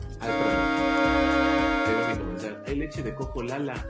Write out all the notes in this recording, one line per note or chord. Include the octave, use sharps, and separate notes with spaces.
C#4 D#4 A#4 C#5 F5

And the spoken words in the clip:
Ah, espérame. Ahí va mi comercial. Hay leche de coco Lala.